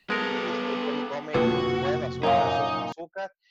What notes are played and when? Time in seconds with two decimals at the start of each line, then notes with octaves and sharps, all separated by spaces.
0.10 G#3 B3 A4 A#4
1.34 F1 F2 B2 D3 A#3 F4 F#4 B4
2.23 F#2 A#2 D#4 A#4 C#5 F5